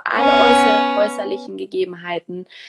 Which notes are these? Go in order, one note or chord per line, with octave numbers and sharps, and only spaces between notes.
B3 C#4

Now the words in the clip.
alle äußer, äußerlichen Gegebenheiten,